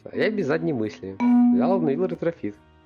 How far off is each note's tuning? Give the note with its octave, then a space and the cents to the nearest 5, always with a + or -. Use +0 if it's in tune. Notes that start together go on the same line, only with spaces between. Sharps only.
B3 +25
B3 -30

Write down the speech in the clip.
А я без задней мысли взял, обновил Retrofit